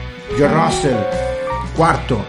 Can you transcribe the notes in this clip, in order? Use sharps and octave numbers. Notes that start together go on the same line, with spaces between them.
G#4
G3 A#3 G5
F#4
C5 C#5 F#5
A#5 D6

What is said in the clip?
George Russell, cuarto.